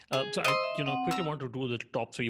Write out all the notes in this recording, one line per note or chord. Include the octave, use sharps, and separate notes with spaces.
G#4
C5 D#5 C6 D#6 E6
E5
C4 F#5
A#5 E6